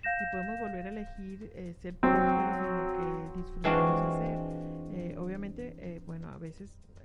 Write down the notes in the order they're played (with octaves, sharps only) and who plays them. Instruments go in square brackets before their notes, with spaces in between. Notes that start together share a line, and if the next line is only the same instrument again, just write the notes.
[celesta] F5 G6 A#6 E7
[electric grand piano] F#3 [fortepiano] C4
[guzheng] E3 G#3 C4 D4 F4 F#4